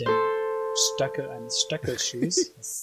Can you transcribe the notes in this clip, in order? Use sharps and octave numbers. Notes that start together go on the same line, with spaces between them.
A4 C5